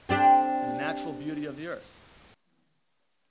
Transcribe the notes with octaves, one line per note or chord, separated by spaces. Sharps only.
C4 D4 G4